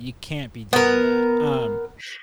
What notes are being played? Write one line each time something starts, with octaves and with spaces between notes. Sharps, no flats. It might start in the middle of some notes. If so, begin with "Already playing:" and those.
B3 A#4